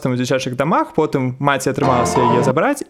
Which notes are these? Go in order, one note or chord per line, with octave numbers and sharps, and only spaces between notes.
F2 A#3 F4 C5
A3
A4 A#5 B5
D3 G3 G#3